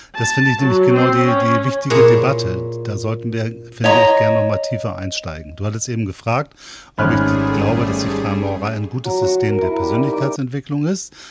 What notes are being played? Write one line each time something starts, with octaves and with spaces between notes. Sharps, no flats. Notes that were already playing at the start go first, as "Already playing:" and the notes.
A5
F#3
C4
C#4
A#2 E4 G#4 C#5
C#5 D#5 A#5
G#1 G3 A3 C#4 G#4 B5 F6 F#6
F#3
F#4
A#4
E4
G3
D#4
D6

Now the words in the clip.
Das finde ich nämlich genau die, die wichtige Debatte. Da sollten wir, finde ich, gerne noch mal tiefer einsteigen. Du hattest eben gefragt, ob ich die, glaube, dass die Freimaurerei ein gutes System der Persönlichkeitsentwicklung ist.